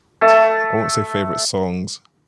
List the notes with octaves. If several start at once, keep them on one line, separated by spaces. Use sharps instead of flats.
A3 A5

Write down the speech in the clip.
I won't say favorite songs.